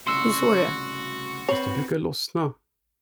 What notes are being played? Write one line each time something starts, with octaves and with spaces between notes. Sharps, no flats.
C2 A2 C#3 F#4 C6 E6
C4 B4 C#5